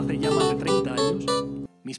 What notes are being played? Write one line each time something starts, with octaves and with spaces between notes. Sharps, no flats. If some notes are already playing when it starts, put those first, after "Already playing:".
Already playing: C#2 B2
A4
G4
F#4 A4
G4 B4
A4 C#5
B4 D5